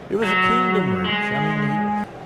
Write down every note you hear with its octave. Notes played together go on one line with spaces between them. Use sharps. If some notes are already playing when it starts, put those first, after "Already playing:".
F#3
G#3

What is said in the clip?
It was a kingdom reach. I mean, he,